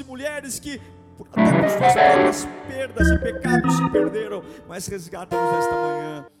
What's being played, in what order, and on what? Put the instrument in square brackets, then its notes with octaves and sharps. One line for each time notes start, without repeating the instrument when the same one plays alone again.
[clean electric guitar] A2 F#3 A3 D4 E4
C#3 E3 F#3 G3 E4 B4
G3 D#5
C2 C5 F#5
G#4 A4 C#5 D5 E5 F#5
D4 F#4 G4 A4 C#5
[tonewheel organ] D2 F3 E4 D#5 G6
C5
E3 A#3 F4 F#5 A6
E3 C4 A#5 D#6
D#4 G#4 B4 D5
[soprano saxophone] F4 [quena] A#4